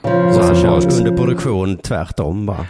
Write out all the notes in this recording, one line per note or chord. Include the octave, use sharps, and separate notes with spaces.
C#3 F3